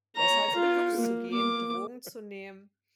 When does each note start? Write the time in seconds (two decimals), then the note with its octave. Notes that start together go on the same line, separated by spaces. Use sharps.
0.17 C#5 A#5
0.55 F4
0.97 A#3
1.31 A#3 D6